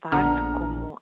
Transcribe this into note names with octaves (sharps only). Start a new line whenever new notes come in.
A#1 D3 B3 D4 A#5 F6